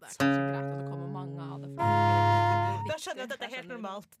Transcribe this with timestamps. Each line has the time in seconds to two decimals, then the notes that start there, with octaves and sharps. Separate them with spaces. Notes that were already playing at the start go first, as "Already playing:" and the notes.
0.20 C#3
1.80 G#2 F4 A#5